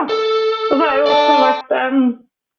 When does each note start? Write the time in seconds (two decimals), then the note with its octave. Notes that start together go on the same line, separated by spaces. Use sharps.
0.09 A4
1.06 D5 A5